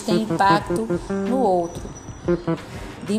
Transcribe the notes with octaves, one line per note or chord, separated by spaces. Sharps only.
F3
E3
E3
F3
F3
G3
F3
E3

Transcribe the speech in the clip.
tem impacto no outro, de